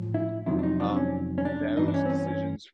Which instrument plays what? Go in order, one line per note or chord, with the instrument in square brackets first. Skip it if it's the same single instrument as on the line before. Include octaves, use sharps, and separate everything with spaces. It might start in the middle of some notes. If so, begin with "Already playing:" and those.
Already playing: [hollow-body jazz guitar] A2 F3
E4
F2 C3 D#3 F#3 E4
D4
D#4
D4
C4
C#4
C#4
D4
G2 E3 D#4
D4
C#4
C4
C#4
C#4